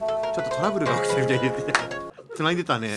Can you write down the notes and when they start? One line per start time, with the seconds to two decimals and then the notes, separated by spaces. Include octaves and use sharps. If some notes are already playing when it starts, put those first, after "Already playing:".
Already playing: F#3 A3
0.08 A4
0.23 A#4
0.39 B4
0.51 C5
0.64 B4
0.86 C#3 F3 G#3 C5
1.10 B4
1.33 B4
1.79 A#4
1.91 C#5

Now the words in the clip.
ちょっとトラブルが起きてるみたいで。つないでたね。